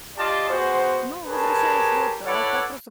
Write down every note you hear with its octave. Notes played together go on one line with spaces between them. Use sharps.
F4 G4 D5 D#5 A5 C6
B3 F#4 G#4 C5
G4 G#4 A#4 B4 C#5 A5
E4 A4 B4 C#5 D5 F#5